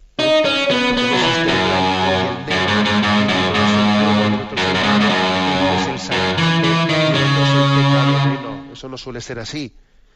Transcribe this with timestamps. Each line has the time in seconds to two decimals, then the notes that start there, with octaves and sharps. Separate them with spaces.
0.19 D#4
0.45 C#4
0.71 B3
0.97 B3
1.13 F#3
1.22 E3
1.48 F#2
2.51 F#2
2.68 G#2
2.85 G#2
3.03 G#2
3.29 F#2
3.54 G#2
4.57 F#2
4.74 F#2
4.83 G#2
5.00 G#2
5.09 F#2
6.12 F#2
6.38 E3
6.64 E3
6.89 D#3
7.15 C#3